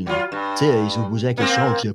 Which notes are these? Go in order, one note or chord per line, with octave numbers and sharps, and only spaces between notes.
F#3 F4
G2
A#3 C4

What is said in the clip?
Là. Tu sais, il se posait la question, vous n'avez